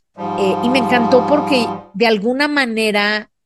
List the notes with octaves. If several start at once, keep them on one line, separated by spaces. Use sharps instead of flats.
G#2 F3 G3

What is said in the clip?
eh, y me encantó porque de alguna manera